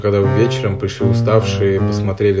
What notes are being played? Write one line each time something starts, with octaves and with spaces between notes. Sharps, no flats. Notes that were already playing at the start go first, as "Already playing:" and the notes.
C3
A#2
G2
G#2